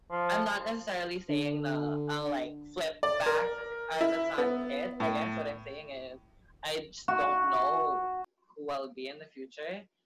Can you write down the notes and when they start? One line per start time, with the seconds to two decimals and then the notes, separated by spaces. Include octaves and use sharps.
0.11 F3
1.29 D3
3.03 D5
3.26 A#4
4.01 E4
4.38 B3
5.00 A2
7.08 F#4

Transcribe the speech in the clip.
I'm not necessarily saying that I'll like flip back. Uh, that's not it. I guess what I'm saying is I just don't know who I'll be in the future.